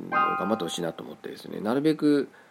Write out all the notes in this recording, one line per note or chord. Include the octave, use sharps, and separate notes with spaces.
G5 C6 D#6 F6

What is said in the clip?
を頑張ってほしいなと思ってですねなるべく